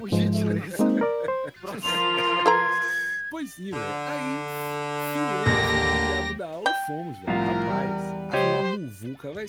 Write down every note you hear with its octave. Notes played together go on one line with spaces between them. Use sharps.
G#2 F3 G#3
G#3 A#3 C4 D#4
A#4 D5
C5
F3 F4 A#4 C6 F7
A4 B4 A#5 G#6
D3
A1 D#2 A#2 D3 G#3 A#3 G4 A#6
G5
C2 A2 F3 F4 A#4
E2 G3
C#2 G4 C5 C#5 D#5